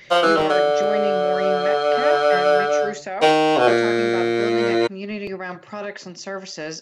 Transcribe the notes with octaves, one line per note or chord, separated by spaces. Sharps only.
F3
E3
D#3
D3
D#3
B2
A#2